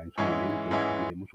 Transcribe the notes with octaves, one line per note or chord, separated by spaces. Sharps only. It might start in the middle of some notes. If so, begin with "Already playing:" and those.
G#2 E3 G#3 C#4 E4 C#6
G#2 E3 G#3 C#4 E4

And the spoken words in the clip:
en su momento discutiremos